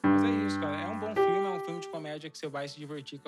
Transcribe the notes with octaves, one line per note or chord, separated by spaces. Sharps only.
G2
G4